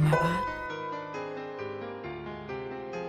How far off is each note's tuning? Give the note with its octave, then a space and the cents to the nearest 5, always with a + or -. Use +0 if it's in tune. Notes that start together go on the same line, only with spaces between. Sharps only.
B4 +15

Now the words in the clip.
مع بعض.